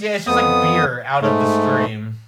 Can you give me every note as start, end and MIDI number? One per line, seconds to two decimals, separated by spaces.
0.27 0.85 41
0.27 0.85 59
0.27 0.85 87
1.22 1.85 44
1.22 1.85 57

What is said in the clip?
Yeah, it's just like beer out of the stream.